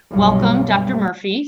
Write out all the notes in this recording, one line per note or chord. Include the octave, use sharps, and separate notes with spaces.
B1 G2
G2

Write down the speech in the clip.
Welcome, Dr. Murphy.